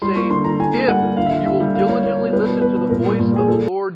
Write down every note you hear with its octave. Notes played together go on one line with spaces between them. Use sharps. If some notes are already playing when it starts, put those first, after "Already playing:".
G3 C6
A#3 C#6
D3 C6
D3 A#5
D3 G#5
A#3
G3 F#5
A#3
D3 F5
E5
D3
F5
D3 E5
G3
A#3 F5
A#3 C#5
A#3 C#5
B2
G3 B4
B2
B2 B4
B2
A#2 A#4
G3
A#2
G3 G#4
A#3 A4